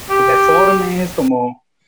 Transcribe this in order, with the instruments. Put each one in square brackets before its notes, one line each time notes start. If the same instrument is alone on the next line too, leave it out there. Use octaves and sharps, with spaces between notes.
[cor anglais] G4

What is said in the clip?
deformes, como